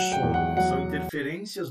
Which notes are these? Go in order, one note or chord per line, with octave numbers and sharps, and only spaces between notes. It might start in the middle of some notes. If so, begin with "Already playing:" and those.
Already playing: F#3 F#5
G5
E2
F#5
F#3 F#5